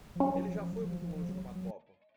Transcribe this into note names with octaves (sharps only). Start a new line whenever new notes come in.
F3
F#3 C#4
F#3
F3
F3
F#3
F3
F3
F3
F#3
F#3